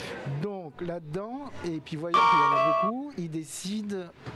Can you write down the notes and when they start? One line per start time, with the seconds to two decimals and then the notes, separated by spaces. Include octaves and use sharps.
2.14 A#4 C#6 D6
2.54 E5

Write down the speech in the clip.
Là-dedans, et puis voyant qu'il y en a beaucoup, ils décident